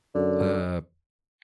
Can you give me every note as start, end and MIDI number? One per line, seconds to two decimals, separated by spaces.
0.15 0.57 42
0.15 0.60 50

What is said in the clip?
äh,